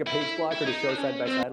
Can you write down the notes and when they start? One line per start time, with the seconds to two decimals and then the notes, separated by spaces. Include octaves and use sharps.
0.07 E4
0.22 E4
0.52 E4
0.67 D#4
0.89 D4
0.98 C#4
1.27 C4